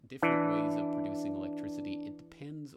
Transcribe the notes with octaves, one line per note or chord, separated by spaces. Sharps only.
E3 D4